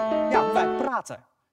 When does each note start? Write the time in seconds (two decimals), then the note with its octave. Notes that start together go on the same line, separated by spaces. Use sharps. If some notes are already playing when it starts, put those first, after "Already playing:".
Already playing: A3 A4
0.11 D#4
0.34 A4
0.56 F#4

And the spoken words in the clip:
ja, hoe wij praten.